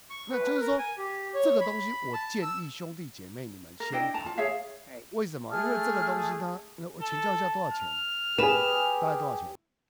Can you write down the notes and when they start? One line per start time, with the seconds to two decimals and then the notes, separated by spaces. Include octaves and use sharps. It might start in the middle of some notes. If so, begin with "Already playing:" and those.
0.10 C#6
0.32 B4
0.61 A#4
0.78 G#5
0.98 G4
1.34 C#5
1.60 B5
2.13 A5
2.43 E6
3.80 A#4
3.92 D4 E4 D#5 G5
4.14 A5 A#5
4.26 F4 A5
4.38 G#4 C#5 E5 F5
5.51 A3 G#4 A5 F6
7.01 A4 A5
7.71 F6
8.38 G4 G#4 B4 E7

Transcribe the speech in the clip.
那就是说，这个东西我建议兄弟姐妹你们先谈，哎，为什么？因为这个东西呢，呃我请教一下多少钱？哎，大概多少钱？